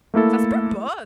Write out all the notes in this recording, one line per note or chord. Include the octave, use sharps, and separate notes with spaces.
A3 A#3 E4 A4